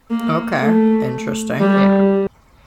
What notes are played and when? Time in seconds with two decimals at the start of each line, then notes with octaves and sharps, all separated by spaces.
0.10 A#3
0.60 A3
1.60 G3